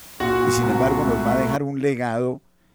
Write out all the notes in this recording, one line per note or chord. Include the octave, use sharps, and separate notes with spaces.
A#2 F#4 F#5
A#2
C2
A#2
A3
A3